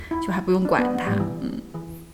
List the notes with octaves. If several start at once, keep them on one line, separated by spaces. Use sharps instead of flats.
E4
D4
B3
G3
E3
E3